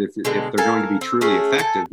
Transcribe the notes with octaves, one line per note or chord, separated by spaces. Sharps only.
B2 D3 G#3
A4 A#4 F5 G#5
C4
A3 C#4 G#4
A4 G#5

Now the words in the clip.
if if they're going to be truly effective.